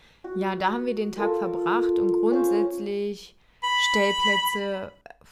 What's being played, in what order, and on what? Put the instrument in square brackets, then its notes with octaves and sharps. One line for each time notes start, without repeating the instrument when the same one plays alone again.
[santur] F#4
F4 A4 A#4 E6
C#4 F4 C5
[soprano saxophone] B5